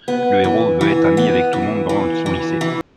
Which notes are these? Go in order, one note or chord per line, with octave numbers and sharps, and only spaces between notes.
B3
E3
E3
B3
E3
E3
E3
E3